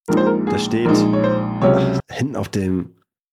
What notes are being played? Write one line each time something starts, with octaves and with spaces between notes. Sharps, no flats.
A#1 A#2 G#3 D#4 A#4
C5
A#4
G#4
A#1 A#2 G#3 D#4 A#4
C#5
C5
C#2 C3 F#3 C#4 C#5